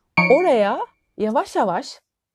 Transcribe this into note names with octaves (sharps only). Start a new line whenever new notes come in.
F3 D#4 C#5 C#7 D7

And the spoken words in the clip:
Oraya yavaş yavaş